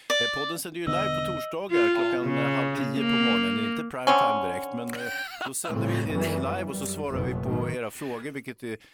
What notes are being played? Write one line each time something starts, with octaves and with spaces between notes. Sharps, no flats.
D5
E1 D3 B3 D#5 E6
F4
C#3
A#3
D3 C4 C#4
A2 C#3 G3 C4
F#2 E3 G3 G#3 B3
F#2 G3
F#1 B1 F2 F#3 B3
A2 D#3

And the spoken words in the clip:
Eh, Podden sänder ju live på torsdagar klockan eh, halv tio på morgonen. Det är inte prime time direkt, men eh, då sänder vi live och så svarar vi på era frågor, vilket är